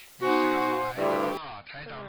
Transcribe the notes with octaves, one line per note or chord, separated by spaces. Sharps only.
B3 D#4 F#4 C5 F#5 G#5
D2 G2 E4 G4 E5